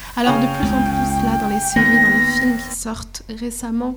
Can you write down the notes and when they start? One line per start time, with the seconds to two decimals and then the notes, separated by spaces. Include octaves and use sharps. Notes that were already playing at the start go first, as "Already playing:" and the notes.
0.24 C#3 C#4 G5 F7
0.63 C#2
1.76 D#2 B3 A#6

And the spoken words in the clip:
Alors de plus en plus, là, dans les séries, dans les films qui sortent récemment,